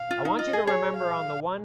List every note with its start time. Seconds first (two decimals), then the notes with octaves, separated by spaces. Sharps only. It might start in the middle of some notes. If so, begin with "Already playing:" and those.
Already playing: F5
0.11 F4
0.25 D#4
0.39 F4 D#5
0.53 G#4
0.67 G#4 C#5
0.96 F5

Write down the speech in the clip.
I want you to remember, on the one